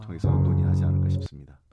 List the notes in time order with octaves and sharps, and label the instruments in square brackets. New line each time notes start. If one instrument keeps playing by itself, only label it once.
[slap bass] F#2 C#3